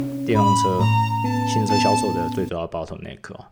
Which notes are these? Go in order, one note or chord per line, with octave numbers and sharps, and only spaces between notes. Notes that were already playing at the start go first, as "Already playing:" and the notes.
Already playing: C3 C#4
A2 B5
A2 A#5
B3 A5
B3 A5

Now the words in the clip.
电动车 新车销售的最主要 bottleneck 哦。